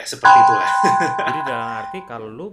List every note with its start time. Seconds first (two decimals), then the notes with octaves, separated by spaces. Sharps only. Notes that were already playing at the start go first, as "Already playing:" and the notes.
0.25 G5 B5 C6 F#6 G#6